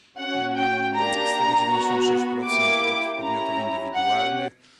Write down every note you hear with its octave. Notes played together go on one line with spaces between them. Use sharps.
C#4 F#4 F#5
G5
A#3 D4 G4 A#5
B3 F#4
A#3 E4 G4 D6
C#4 E4 G4 A#5
C#4 G4 F#5